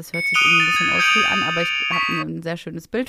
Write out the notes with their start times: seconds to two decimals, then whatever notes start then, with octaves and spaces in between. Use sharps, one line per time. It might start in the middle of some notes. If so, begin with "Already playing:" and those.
0.14 C#7
0.34 D#6 F#6 D7 D#7 F7 G7
0.60 A6
0.76 G#6
0.99 D#6 G6 G#6 D7 F7 F#7
1.92 C#6 B6